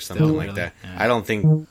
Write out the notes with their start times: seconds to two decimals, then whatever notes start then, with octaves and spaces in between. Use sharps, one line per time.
0.19 D#3
1.43 D#3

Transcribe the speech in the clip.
something like Really? that. Yeah. I don't think